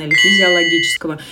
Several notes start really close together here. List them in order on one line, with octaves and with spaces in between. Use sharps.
C7 B6 F#7